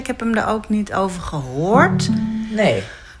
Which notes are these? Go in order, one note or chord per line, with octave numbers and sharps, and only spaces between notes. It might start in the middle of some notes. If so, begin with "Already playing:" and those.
A2 D3 F#3
A3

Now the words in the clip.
Ik heb hem er ook niet over gehoord. Nee.